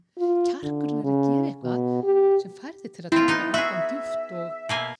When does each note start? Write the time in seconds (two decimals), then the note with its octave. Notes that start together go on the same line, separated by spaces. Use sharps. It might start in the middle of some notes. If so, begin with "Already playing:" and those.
0.18 F4
0.63 D3
1.04 C#3
1.64 B2
2.03 G4
3.12 C4 E4 F4
3.28 B3 D#4
3.54 F#4 G#4 E5
4.69 B2 A#3 G#5